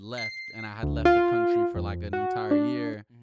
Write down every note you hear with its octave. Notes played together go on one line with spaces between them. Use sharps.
C7
D2
F4
F2
F#4
D4